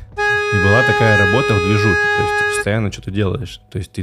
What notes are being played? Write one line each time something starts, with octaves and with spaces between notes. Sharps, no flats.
G#4 G#5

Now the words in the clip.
И была такая работа в движухе, то есть ты постоянно что-то делаешь, то есть ты